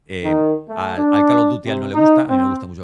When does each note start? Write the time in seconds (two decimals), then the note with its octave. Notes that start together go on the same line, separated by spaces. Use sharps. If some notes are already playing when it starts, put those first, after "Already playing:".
0.23 D#3
0.69 A3
0.98 D4
1.64 C3
1.94 D#4
2.29 C4